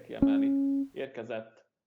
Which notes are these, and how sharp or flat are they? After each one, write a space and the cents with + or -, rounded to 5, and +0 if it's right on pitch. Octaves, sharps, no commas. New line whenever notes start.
C#4 -10